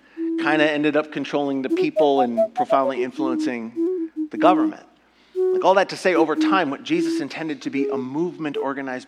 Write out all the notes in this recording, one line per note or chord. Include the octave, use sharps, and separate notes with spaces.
E4
E4
F#4
D#5
F#5
E5
F#5
E5
C#5
F#4
D#4
E4
D#4
E4
F#4
E4
D#4
D#4
F#4
E4
D#4
E4
G#4
A4